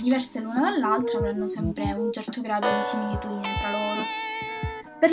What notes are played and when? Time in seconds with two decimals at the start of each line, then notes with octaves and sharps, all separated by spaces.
0.49 B3
0.83 G4
1.01 A#4
1.36 F#4
1.57 E3
1.77 D4
1.96 A#4
2.63 B3 C#4 D4
3.45 A4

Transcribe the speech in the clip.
diverse l'una dall'altra avranno sempre un certo grado di similitudine tra loro. Per